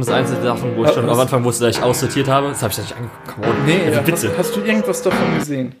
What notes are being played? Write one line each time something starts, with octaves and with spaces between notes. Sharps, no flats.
A#2 F3 A3 C#4 A#4
C5
B4
A#4
C2 C3 D#3
D#2 C#3 E3 G#3
B4
A#4
B4
C5
B4
C2 B2 G3 A#3 C5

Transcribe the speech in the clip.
Das ist eins der Sachen, wo ich schon hast- am Anfang wusste, dass ich aussortiert habe. Das habe ich da nicht angeguckt. Come on. nee, also hast, bitte. hast du irgendwas davon gesehen?